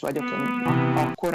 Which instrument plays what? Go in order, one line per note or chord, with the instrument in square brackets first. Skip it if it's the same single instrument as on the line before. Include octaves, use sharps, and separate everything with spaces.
[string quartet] B3
[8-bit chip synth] C3 E3